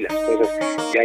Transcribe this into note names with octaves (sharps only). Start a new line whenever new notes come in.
D#4
D#4
C#4
A#3